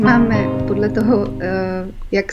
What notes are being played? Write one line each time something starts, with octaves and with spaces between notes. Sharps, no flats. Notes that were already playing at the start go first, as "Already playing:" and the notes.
D#2 C#3 G#3 E5 C6
G#2 C3 D#4 C5